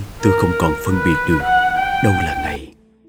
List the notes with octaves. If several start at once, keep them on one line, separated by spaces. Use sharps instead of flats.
A#4
B4
F#5
G5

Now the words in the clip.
tôi không còn phân biệt được Đâu là ngày,